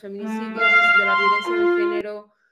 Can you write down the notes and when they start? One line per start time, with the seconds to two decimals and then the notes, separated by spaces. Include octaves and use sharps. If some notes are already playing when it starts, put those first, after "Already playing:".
0.21 A3
0.59 F5
1.05 C6
1.48 F4